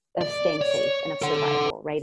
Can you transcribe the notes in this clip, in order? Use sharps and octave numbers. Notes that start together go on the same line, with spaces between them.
D5
C#5
A4 F#5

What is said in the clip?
of staying safe and of survival, right?